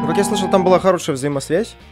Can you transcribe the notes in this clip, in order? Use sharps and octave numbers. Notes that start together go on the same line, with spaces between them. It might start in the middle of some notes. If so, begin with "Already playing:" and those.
Already playing: C3 E3 G3 A#3 B5
G#5
G#5
G5
C3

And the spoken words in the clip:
Ну, как я слышал, там была хорошая взаимосвязь.